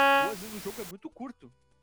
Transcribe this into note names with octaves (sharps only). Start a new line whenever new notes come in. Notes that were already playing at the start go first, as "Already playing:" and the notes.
Already playing: C#4